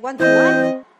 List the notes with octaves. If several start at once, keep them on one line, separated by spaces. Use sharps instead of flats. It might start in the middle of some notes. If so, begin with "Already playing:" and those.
E3 C4 E4 C5 D#5